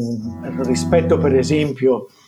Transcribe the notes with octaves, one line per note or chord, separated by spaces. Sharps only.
F#2 E3 B3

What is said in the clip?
rispetto per esempio